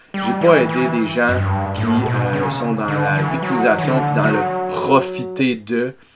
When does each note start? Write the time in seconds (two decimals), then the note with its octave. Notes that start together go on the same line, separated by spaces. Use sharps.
0.14 G3
0.41 E3
0.69 E3
1.29 F#2
1.37 G2
1.78 A2
2.06 B2
2.33 C#3
2.88 D3
3.15 E3
3.43 F#3
3.78 E3
3.84 D3
4.24 F#3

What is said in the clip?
J'ai pas aidé des gens qui euh, sont dans la victimisation puis dans le profiter de.